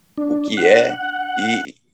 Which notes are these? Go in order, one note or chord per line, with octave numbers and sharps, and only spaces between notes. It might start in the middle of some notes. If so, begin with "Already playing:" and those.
D4
F#5